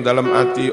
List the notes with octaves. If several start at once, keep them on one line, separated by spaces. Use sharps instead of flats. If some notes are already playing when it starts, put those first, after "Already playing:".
F#4